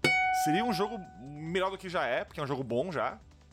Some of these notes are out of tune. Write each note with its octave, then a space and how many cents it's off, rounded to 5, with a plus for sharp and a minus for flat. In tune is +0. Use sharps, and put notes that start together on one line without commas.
F#5 +15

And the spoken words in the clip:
seria um jogo melhor do que já é, porque é um jogo bom já.